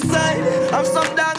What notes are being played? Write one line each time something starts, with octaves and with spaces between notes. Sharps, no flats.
F#3 A#3 D#4
F#2
C#3 F3
F#2
C#3 F3
F#3
A#3 D#4 G4